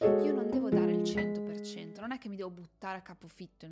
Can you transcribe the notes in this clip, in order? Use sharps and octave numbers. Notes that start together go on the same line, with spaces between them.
G#3 F#4 G#4 A4 C#5 D#5
C4
F3 G#3
G#3 B6